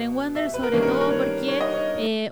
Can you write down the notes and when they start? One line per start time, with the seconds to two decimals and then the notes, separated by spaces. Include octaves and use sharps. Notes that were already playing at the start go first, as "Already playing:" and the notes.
Already playing: B2
0.35 E5
0.54 B4
0.63 A#4
0.73 G2 D#3 A#3 C#4 B4
0.83 A#4
0.92 B4
1.01 A#4
1.11 C#5
1.48 C#5
1.61 D#5
1.74 C#5